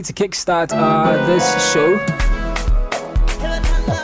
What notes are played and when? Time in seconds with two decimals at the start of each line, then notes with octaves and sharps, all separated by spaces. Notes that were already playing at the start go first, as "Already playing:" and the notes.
0.70 G2 D3 A3 F4 G4 E5
1.04 F3 G#3 C4 D#4 G4 A#4 B4
1.38 C5 C#5 F5 F#5
2.31 E4